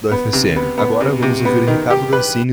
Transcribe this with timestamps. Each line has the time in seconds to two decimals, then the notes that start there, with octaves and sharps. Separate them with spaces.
0.12 B3
0.33 C3
0.56 B3
0.78 B3
1.00 C3
1.22 C3
1.45 B3
1.68 D#3
1.90 G4
2.13 B4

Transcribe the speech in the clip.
da UFSM. Agora vamos ouvir Ricardo Gancini,